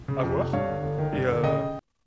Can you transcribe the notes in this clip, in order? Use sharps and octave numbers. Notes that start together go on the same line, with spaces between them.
C#3
F2
F1
G2 C#5 F5
G1
G1
D#3
G2
G1
C#3 D#5 G5